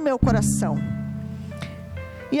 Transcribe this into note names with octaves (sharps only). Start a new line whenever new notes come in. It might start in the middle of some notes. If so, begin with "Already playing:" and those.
F2 C#3 G#3 C#4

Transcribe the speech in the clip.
meu coração. E